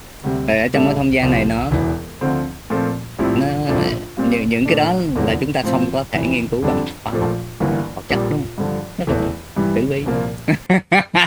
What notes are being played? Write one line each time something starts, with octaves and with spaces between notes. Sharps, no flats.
D2 C3 G3
A2 G3 D4 A4 E5
C2 C3 F3
E1 E2 E3
D2 D3 F3 C4
A#2 F3 A3 C4
A#1 A2 G3 C4 E4
A#1 A2 F3 A3 D4
A#2 G3 C4 F4
A#2 A3 D4
F1 E2 D3 F3 A#3
A2 F3 C4 F4
F1 F2 E3
F2 D3 G3 D4 A4
A#1 A#2 F3 A3
G1 G2 E3 A#3
A#1 A#2 G3
G2 D3 F3
E2 E3 A3
G2 E3 G3
C2 A#2 F3 A#3